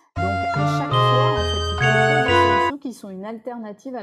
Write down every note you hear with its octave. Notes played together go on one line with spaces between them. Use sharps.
F#2 F5
D3 D4
B2 G#4 C5 D#5 D#6 G7
E2 G6
C3 A3 F#5 G#6 C#7 F7
F#2 F4 B4 B5 B6 F7